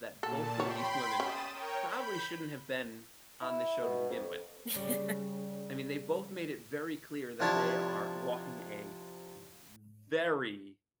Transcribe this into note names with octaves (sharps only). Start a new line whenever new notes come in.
A#2 A4 A5
C#5 G5 B5 C6
C#4 D#6 A6 E7
A#4 C#5 G5
B5 G6
E4
B2
F2
C#3 G3
C3 F3 D4 E4 C#5 A5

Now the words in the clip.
that both of these women probably shouldn't have been on this show to begin with. I mean, they've both made it very clear that they are walking a very